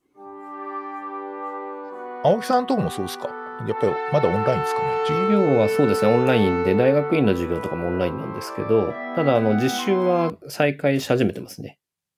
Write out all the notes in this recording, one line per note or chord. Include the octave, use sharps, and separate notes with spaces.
G3 D4 G4
D5
B4
B3 F#4
G4
A4
C4 F#4 A4
B3 F#4
A3 E4 G4 B4
C5
D5
G3 B3 E4 E5
F#5
C6